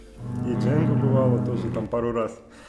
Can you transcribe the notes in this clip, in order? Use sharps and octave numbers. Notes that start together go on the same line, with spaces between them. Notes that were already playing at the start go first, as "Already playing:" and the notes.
G2 B2 D#3 G#3 A3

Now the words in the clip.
И Дженгу mm-hmm. бывало тоже mm-hmm. там пару раз.